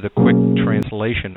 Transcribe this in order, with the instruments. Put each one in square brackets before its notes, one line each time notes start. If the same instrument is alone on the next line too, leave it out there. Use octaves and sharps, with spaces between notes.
[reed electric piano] B2 F#3 A#3 C#4 G#4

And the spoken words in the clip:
the quick translation